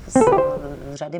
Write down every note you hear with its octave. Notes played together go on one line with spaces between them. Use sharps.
C4
A4
B4
G4
C5